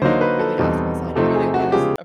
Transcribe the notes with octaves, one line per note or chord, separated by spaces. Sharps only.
D3 F#3 A#3 D#4 C5
B4
A4
E2 B2 G3 C4 D#4
C3 F3 A3 C4 D#4 A4
G#4
F#4
C#3 F3 G#3 B3 G4